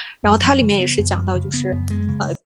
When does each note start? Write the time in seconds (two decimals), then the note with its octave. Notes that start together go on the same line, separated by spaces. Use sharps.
0.24 F#2
0.43 F3
0.62 C#3
0.80 B3
0.99 F#2
1.17 F3
1.35 C#3
1.54 B3
1.72 F#2
1.90 G#3
2.09 C#3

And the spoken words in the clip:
然后它里面也是讲到，就是呃，